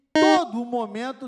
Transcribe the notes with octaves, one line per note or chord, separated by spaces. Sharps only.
D#4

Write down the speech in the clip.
todo momento